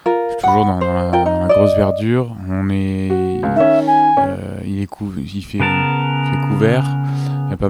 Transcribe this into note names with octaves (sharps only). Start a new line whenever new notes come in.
F4 A#4
F#5 B5
C5
F4 A#4 G5
D#4
D5 D#5
F#4
C#2
D#3 C#4 E5
G#5
C#4
C#3 B3 A#4 A5